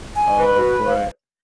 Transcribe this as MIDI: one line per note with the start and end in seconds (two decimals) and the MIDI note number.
0.16 0.43 80
0.38 0.93 71
0.57 0.76 66
0.87 1.06 77